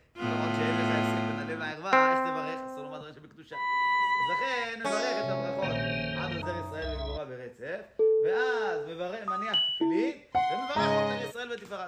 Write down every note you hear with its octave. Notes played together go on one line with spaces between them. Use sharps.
A2 B3 F4
C4
B5
A3 C#4 F#4
C3 G3 G#3
A#1 C3 D#3 A#3 C5
F#2
D#4
C2 E5
A4
D#6
F#7
E4
F#5 C6
G#2 C#3 G#3 D#5 A#5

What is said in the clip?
כי כל עוד שאין לך הפסק בין הלב לערווה, איך תברך? אסור לומר דברים שבקדושה. אז לכן מברך את הברכות עד עוזר ישראל בגבורה ברצף, ואז מברך, מניח תפילין, ומברך עוטר ישראל בתפארה.